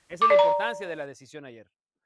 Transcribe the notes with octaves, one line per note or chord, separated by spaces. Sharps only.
D6
D5
A#5